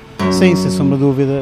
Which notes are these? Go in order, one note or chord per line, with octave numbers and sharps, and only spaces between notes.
F#2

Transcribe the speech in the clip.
Sim, sem sombra de dúvida.